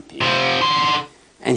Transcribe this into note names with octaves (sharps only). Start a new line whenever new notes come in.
C3 F3
D3 C6